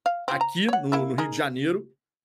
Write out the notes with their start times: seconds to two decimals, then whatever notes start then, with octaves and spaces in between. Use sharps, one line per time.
0.06 F5
0.28 C4 F4
0.41 A#5
0.69 C#5 F#5
0.92 A#3 E4 E5
1.18 D#4 G#4 A#4